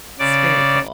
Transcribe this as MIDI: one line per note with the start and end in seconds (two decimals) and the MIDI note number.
0.19 0.79 49
0.19 0.79 74